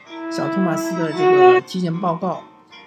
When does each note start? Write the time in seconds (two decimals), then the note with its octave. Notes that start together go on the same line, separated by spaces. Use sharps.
0.10 E4
1.15 F#4